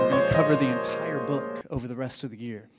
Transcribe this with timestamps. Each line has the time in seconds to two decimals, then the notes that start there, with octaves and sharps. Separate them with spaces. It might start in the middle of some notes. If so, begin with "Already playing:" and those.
Already playing: A#2 F3 G#3 C5 D#5
0.12 C#5
0.34 D#5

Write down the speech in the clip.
we're going to cover the entire book over the rest of the year,